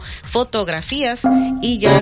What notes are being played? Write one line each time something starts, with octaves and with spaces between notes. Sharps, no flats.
C4 F5
C#3 G3 A#3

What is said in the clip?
fotografías y ya